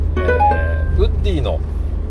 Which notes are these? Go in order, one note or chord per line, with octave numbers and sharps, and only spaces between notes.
F#4
B4
G#5
C5